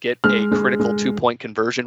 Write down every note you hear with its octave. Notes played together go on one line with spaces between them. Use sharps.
G#3 F6
G#3
G#3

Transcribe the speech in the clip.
get a critical two point conversion?